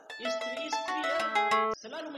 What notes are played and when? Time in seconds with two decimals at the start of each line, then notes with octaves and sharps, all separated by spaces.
0.10 A5
0.25 E5
0.41 E5
0.57 E5
0.73 A5
0.88 F#4
1.04 E5
1.20 A3
1.35 G#4
1.51 A3